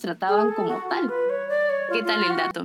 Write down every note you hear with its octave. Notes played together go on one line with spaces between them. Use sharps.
G#4
A4
F#4
F4
B4
C#5
D5
C#5
F4
F4
F#4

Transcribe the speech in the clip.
trataban como tal. ¿Qué tal el dato,